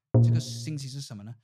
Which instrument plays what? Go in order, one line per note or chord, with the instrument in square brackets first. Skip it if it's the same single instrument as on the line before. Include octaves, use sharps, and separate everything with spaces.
[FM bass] A#2